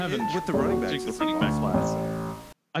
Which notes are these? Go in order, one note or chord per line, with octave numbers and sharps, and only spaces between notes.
A5
D#1
F#4
D#4
D2
A1